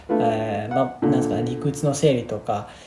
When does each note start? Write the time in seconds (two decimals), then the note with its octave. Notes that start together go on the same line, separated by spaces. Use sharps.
0.09 A3 D4 F4 B4
0.71 F#5
1.02 A#2 D3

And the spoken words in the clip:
えーまあ、なんですかね理屈の整理とか、